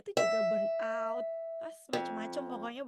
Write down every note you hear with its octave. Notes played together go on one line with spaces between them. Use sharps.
E5
F2